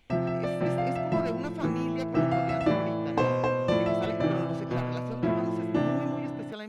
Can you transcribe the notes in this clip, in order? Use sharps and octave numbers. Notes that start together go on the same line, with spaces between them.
C3 F3 E5
E5
D5
C3 F3 D5
F5
E5
A2 F3 E5
A2 E3
C3 E3 E5
F5
E5
E5
A2 E3 D5
B2 C5
C5
A2 F3 D5
E5
E5
C3 E3 D5
B2
A2 F3 E4
C3 E3 D4